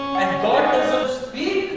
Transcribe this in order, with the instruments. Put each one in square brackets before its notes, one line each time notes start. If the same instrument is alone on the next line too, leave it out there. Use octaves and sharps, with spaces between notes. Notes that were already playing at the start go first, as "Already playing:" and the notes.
Already playing: [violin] C#4
[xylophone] F#5
[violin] D#4 [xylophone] D#5 G#5
[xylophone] F#5
D#5